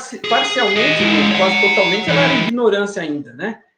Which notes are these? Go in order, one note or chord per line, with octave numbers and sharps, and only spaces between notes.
G#4
G4 D#5
G#3 E4
C#5 F#5
E3 D#4